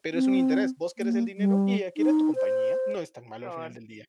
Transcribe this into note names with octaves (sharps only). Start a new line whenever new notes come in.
C4
A#3
G3
D#4
C5